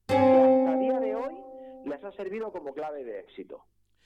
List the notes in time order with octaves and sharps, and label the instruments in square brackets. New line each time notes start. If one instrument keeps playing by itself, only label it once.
[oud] C4 C#4